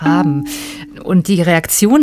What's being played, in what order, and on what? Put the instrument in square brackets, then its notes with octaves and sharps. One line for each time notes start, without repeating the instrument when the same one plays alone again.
[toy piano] D4